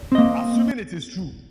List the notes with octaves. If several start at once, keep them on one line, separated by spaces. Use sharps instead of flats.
A#3 C4 D#5